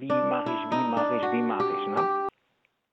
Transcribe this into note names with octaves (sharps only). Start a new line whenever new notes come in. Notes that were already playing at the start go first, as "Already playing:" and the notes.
D4
E4
D#4
D4
F#4
G4
G4